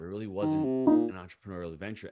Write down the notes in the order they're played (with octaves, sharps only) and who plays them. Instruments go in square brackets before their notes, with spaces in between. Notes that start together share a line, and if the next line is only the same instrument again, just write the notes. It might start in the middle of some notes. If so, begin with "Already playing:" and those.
[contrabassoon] D#3
C3
[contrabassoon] A#2 [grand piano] D#4